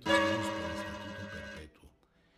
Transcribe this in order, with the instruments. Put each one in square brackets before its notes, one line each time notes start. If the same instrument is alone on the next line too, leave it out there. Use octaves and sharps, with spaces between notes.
[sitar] G2 C#5